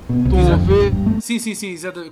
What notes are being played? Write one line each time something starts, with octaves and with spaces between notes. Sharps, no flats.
B2
C2
D3
F2
F1
A#1
G2
A3